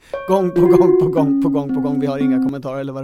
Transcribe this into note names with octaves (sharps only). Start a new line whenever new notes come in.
C#5
F4
F#4
C#4
C4
C4